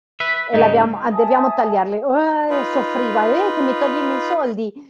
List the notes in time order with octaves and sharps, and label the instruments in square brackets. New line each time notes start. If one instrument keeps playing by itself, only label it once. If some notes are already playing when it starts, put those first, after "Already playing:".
[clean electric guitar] B4 E5
[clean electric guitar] G#2 C#3 [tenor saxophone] D#4
[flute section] E5 G#5 A5 D#6
[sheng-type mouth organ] D#4 F4 B4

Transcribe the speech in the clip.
E ah, "Dobbiamo tagliarli". Eh, soffriva: "Eh, che mi togli i miei soldi".